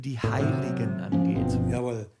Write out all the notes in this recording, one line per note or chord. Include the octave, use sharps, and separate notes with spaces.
A2
C3 F#3
F3 A#3 C#4
G1 B2 F3 C4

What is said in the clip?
die Heiligen angeht. Jawohl,